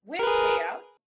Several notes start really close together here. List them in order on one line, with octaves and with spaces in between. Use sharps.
A#4 B4 G#4